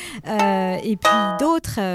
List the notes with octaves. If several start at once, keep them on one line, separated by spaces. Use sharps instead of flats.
A4
E3 D#5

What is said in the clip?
et puis d'autres.